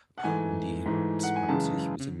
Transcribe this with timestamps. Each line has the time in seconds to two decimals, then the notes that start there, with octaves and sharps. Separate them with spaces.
0.18 F#5
0.24 G#2 E3 A3 G#5
0.86 G#2 E3 A3
1.23 F#5
1.36 G#5
1.49 F#2 C#3 E3 G#3 A5